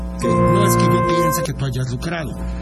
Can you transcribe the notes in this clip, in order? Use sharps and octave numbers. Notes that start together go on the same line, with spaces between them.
A#2 F3 C5